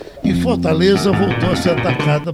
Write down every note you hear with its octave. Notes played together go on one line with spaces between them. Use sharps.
F2
F#2
G#2
A#2
G#2
F2
F#2
A#2
B2
D3